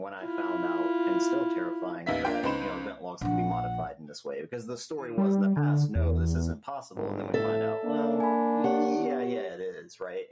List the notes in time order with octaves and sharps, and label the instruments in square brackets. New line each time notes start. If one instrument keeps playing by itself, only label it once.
[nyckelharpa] E4 F4
[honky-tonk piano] A1 D#2 B3 D#4 E5 B6
A#3 D4 F4 G5
C#2 B3 D#4 C5 B5 E7
[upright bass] A#1 F3 [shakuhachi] F#5
[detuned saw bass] G3
D3
E2
[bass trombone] G1 [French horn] G#2
[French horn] A2 [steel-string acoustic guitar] A4 E5
[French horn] A#3 [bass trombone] D4
[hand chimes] G#5 B5
[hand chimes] G4 C#5 [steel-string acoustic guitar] F#5
[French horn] B3